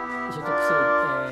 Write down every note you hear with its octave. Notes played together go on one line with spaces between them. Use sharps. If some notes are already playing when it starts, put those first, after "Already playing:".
Already playing: B3 E4 G4
D4 F4 A#4 D5